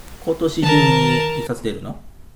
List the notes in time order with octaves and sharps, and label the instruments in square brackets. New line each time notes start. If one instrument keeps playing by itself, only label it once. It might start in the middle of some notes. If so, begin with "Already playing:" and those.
[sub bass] D#3 [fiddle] A#4 A5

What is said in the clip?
今年中に一冊出るの？